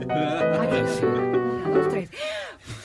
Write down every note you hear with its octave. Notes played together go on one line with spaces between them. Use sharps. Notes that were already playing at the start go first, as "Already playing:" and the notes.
Already playing: C3 F#3 B3
D#5 F#5
E3 A3 C4 B4 D#5
C5
G4 B4
B2 G3 B3 F#4 A4
G4
F#4
D#3 G3 C4 G4
F#4 A4
G4